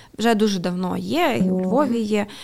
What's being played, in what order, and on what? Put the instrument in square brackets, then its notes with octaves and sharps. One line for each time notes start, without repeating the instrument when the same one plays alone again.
[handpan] F#3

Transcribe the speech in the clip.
вже дуже давно є, і у Львові є.